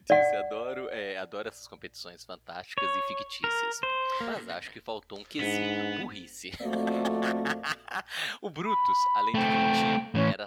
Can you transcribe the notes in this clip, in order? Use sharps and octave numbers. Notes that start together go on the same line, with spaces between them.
D5 F#5
C#5
A#4
C5
A#3
G#2 B3 D4
F2 A3 A#3 C4 F#4 D5
B5
A3 C4 G5
A2 E3 C#4